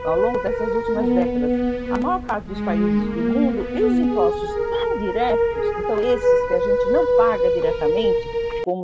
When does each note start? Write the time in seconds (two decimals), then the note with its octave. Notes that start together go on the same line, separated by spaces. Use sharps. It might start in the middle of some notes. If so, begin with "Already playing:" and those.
Already playing: B4
0.41 A#4
0.91 B3
1.41 B3
2.43 G#3
2.94 A#3
3.45 B3
3.96 G#4
4.47 A#4
4.97 A#4
5.48 G#4
5.99 B4
7.51 A#4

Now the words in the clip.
ao longo dessas últimas décadas, a maior parte dos países do mundo, os impostos indiretos, então esses que a gente não paga diretamente, como